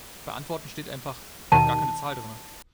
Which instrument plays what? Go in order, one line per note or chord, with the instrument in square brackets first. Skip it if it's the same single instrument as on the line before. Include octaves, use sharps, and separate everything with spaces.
[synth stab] D#2 B2 D#3 [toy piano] A5